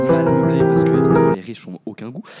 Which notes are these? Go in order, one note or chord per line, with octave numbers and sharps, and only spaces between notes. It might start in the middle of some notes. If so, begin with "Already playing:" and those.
Already playing: C3 C5
E3 B4
C3 A#4
E3
C3 G4
E3
C3 G#4
G#4
E3
A#4